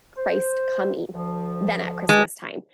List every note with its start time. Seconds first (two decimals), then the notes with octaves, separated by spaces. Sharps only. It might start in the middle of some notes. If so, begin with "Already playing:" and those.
0.17 C5
1.14 D2 F3
2.09 G#3 G4 B4 A5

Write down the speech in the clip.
Christ coming than at Christmas time?